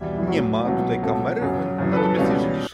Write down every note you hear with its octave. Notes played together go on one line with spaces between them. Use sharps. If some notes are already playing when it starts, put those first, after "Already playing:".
Already playing: E2 B2 G3 E4
E4
A2 F#3 F#4
C#2 B2 F#3
C#2 B2 F#3 A4
F#2 C#3 F#3
F#2 C#3 E3
B4
A4
C#2 B2 G3 C#4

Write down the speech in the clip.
Nie ma tutaj kamer, natomiast jeżeli